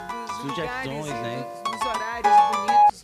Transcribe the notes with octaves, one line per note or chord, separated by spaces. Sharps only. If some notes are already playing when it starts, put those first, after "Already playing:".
Already playing: F4 G#4 B4
B5 D6
B5 D6
A5 C#6
F4 B4 D5
C#6
B5
A5 C#6
B5 D6
G#4 B4 D5 G#5 B5
A5 C#6
B5 D6
G#5 B5